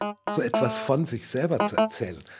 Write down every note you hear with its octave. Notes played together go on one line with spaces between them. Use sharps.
G#3
G#3
A3
G#3
A3